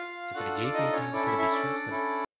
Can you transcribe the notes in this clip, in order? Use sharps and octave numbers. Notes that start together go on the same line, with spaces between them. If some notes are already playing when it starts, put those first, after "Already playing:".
Already playing: F4 F5
D4 F4 F#4 A4 F#5
D5
D#4 D#5
C#4 C#5
C#4 D4 E4 A4 D5
E4 E5
E4 E5
D4 D5
C#4 E4 A4